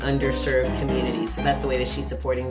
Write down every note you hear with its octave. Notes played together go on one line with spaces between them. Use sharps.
B3 D4 C5
G#2 D#3 F3 G3 D#4 E4
D3 E3 F3 G3 A#3 D#4
D#2 C3 G#3 G5